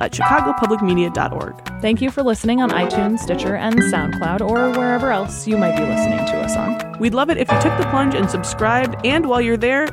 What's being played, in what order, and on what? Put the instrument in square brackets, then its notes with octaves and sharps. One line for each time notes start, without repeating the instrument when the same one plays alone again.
[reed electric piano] F#5 G5 B5 D6 E6
[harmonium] C#3 G3 E4 B4
A#3 F#4 G#4 A#4 C5 F#5
F#4 G4 A4 E5 F#5
F2 A5
C4 C#4 F#4
G#2 B3 D#4 A4 C5 A5
[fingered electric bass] F#3 C#4 [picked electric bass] G3 [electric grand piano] G6 B6
[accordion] A3 F5 [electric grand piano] F6
[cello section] A3 D#4 E5
[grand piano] D1 B4 D5 G#5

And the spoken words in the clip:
at chicagopublicmedia.org. Thank you for listening on iTunes, Stitcher, and SoundCloud, or wherever else you might be listening to us on. We'd love it if you took the plunge and subscribed, and while you're there,